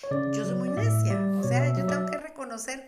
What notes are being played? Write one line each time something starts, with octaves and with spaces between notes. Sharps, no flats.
C#5
C#3 D5
F#3
D5
A2 E5
G3 D5
B2 C#5
E5
F#3 E5
D5
E5